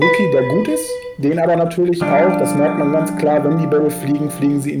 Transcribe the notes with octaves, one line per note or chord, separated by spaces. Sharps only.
B4
F3 G3 D4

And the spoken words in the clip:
Rookie, der gut ist, den aber natürlich auch, das merkt man ganz klar, wenn die Bälle fliegen, fliegen sie in